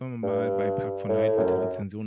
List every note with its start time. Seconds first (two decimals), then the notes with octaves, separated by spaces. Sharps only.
0.23 G2
1.09 A2
1.38 F#2